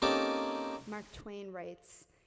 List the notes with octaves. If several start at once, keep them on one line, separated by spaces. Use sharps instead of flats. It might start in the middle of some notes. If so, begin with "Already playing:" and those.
A#3 C4 C#4 D#4 G4 A4